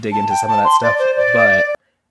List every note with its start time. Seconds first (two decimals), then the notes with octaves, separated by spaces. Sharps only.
0.12 A5
0.30 G5
0.48 A5
0.65 C6
0.82 D5
0.99 C5
1.17 D5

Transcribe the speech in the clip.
dig into some of that stuff, but